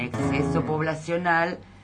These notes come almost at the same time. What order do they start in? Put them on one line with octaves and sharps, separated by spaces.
A2 C#3 E2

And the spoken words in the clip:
exceso mm. poblacional,